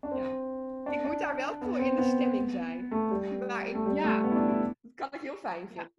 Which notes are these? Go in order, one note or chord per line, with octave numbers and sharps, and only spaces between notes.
D4
C4
D4
D4
B3
C4
B3
A3
G3
A3
G3
A3
B3
E4
D4
E4